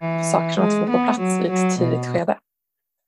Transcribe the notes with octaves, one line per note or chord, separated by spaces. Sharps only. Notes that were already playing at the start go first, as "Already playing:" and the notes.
Already playing: E3
G#3
B3
F#3
F#3
B2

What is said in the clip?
saker som att få på plats i ett tidigt skede.